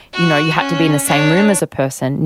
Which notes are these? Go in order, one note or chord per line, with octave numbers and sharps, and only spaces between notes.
F#4
C#4
D4 C#5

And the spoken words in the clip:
you know you had to be in the same room as a person.